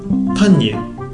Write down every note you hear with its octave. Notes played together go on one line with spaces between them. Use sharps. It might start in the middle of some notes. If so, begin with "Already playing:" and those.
G3 C4